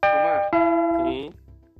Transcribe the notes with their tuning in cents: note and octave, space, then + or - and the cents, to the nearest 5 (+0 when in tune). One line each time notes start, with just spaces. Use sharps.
D5 +45 G5 +20
E4 +15 F5 -40 A5 -45